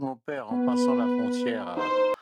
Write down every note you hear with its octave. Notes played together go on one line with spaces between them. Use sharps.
B3 B4
D#4 C5